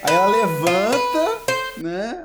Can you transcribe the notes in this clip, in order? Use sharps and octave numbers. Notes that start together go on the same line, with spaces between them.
B4
F4
B4
C5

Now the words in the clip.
Aí ela levanta, né?